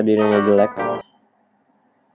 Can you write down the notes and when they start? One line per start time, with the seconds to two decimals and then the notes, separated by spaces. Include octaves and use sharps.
0.17 A3 D#5 A#5
0.31 G3 F#4 G4 F#5
0.58 B3
0.77 D2 G2 A#2 G4